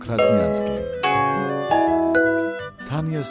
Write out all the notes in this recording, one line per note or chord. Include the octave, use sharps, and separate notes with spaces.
G#3 B4 C#5 D#5
C#3 F#4 G#4
E4 D#5 G#5
B4 F#6